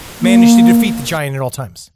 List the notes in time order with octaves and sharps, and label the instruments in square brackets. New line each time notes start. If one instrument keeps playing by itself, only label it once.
[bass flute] A#3